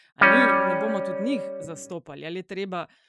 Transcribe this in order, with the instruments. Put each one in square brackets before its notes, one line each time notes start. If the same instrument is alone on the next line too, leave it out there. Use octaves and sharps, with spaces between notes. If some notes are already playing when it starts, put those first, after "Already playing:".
[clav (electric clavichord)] G3 C#4